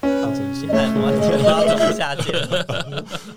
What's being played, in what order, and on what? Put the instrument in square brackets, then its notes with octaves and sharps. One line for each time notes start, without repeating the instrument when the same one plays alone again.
[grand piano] C#4 [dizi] B4
[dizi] D#5
[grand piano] A3 [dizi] C#5
[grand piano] G#3
[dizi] C#5
[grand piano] G#3 [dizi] D#5
[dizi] C#5
D#5
D#5
E5
E5